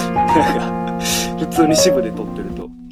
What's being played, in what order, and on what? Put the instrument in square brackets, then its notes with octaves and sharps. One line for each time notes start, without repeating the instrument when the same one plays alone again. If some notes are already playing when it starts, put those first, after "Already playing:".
Already playing: [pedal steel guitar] F3 A#3 F4
[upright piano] G#5
A#5
G#5
F#5
D#5
C#5